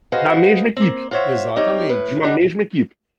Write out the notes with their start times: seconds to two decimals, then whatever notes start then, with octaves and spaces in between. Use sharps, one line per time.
0.12 F#4 G#4 B4 C5 D#5 F5
0.76 A#3 C4
1.11 F4 F#4 C5 C#5 E5
1.56 G3 C4 D#4 G4 C#5
1.89 A2 B4
2.23 G3 B3 D4 D#4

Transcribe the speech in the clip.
Da mesma equipe, de Exatamente. uma mesma equipe.